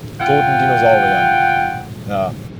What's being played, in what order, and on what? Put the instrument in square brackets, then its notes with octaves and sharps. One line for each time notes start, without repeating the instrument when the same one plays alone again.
[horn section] F4 F#5 G5